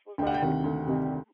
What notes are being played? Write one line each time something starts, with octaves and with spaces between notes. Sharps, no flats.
D2 G5
F#5
G5
C3 D#3
D2
C3 D#3